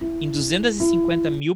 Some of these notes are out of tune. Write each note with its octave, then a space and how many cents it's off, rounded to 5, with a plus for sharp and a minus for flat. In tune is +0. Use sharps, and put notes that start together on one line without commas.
E4 +10
E4 +30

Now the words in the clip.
em 250 mil